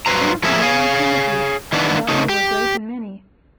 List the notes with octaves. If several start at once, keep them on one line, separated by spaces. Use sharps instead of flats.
G2 F#3 F#4 B4 C5 A#5
A2 F3 A#3 C#4 G#4 E5
G#4 C#5 F5 G#5
D#3 E3 B3 D4
C#3 A3 D#4
G4